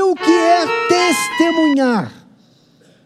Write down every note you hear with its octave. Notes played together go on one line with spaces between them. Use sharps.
F#4 A4
A#4 E6
G#5 C6
B5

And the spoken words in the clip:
o que é testemunhar?